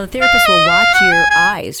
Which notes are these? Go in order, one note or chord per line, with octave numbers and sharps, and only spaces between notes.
F5
D#5
F5
F#5
G#5
G#5